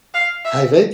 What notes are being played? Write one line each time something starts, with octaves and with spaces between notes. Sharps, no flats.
F5
E5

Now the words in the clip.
Hij weet